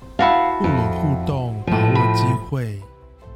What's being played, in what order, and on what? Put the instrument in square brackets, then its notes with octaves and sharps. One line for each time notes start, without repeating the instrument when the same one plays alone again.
[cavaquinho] E4 F#4 A5 [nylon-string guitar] F5
[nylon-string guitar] F2
A2 F3
[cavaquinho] B5